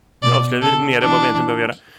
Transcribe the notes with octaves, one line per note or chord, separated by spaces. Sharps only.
B2 D5
D3 A4
E3 D4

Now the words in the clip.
Nu avslöjar vi mer än vad vi egentligen behöver göra.